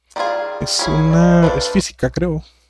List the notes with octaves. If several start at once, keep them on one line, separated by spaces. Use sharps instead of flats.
D#3 G3 C4 F4 G#4 D5
C#4 E4 G#4 C#5
D5
D#5
C5
A3 D4 F4 A4 B4